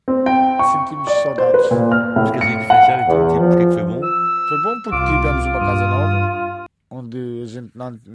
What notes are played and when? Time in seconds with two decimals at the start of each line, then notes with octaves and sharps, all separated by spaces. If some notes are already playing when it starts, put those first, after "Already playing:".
0.08 C4
0.26 G5
0.59 C#6
1.07 D5
1.38 C5
1.54 B4
1.71 A#2
1.92 F6
2.16 A2
2.41 C#7
2.70 F#5
3.06 E2
3.38 F3
4.03 E6
4.92 C2 F4 D6
5.61 G2 D#6